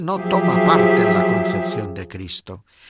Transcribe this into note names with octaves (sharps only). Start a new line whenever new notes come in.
F3 F#3 G4 G#4 E5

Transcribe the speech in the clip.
no toma parte en la concepción de Cristo.